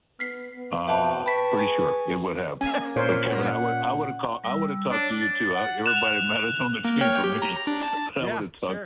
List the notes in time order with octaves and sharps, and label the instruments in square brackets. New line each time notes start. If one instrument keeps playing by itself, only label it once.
[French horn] B3 [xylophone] F6 B6 C7
[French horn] B3
[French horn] B2 [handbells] B4 C5 G5 [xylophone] E5 A5 B5
[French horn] B4 [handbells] G5 A5 C#6 [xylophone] B5 B6
[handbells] G#4 G#5 C#6
[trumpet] A#3 [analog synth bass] C#4 [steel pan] G#5
[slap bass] A#2 [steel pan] A#4 C5 C#5
[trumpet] F#5
[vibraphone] G3 E6
[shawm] D4 [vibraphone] C#5
[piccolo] A6
F#5
[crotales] F#6 E7 [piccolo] F7
[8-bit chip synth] A#3
C#5 G5 F6
G4
A#5
D4
A5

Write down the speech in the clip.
Uh, pretty sure it would have. But Kevin, yeah. I would I would have called I would have talked to you too. Everybody matters on the team for me. I yeah, would have talked sure.